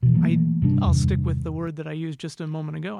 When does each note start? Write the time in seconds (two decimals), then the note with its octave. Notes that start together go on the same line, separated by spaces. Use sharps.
0.03 B2 E3
0.14 E3 F#3 A3 A#3
0.62 G2 C3 G3 D4
0.85 E2 G2 C3 D#3